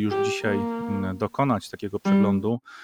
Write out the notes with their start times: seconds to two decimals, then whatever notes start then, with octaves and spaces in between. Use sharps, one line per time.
0.11 G4
0.43 A#3
2.06 G3